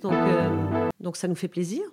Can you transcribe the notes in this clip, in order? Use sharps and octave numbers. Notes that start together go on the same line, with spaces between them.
E3 B3 E4 A4
G2
E3 B3 E4 A4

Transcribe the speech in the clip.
Donc, euh, donc ça nous fait plaisir.